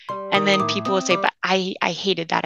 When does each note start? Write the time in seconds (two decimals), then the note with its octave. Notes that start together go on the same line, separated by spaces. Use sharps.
0.09 G3 C6
0.35 D#3 D#6
0.54 D#6
0.60 A2 D6
0.85 C4 D#6
1.11 G3 D6